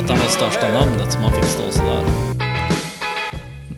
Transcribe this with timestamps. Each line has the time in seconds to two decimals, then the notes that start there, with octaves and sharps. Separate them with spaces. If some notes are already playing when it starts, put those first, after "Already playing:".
Already playing: A2 F3 A3 D5
0.16 A2
0.39 A3 C5
0.50 D5
0.62 F3 A4 C5
0.86 D3
1.09 D3
1.32 A#2 A4 C5
1.56 G3
1.79 G3 G4 A#4
2.02 A#2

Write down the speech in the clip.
att han var största namnet som han fick stå sådär?